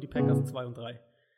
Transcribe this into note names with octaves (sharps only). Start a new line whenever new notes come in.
A2 C#3 B3